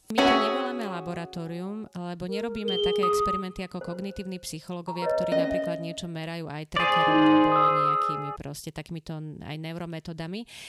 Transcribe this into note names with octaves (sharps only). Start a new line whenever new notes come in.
C#4 F#4 G#4 E5
A#4
G#4 G7
D#6
C5
A#5 C#6
B4 C#5 D#5
C#4 D#5
E5
G#4 C5 D5
D#4
D#6 E6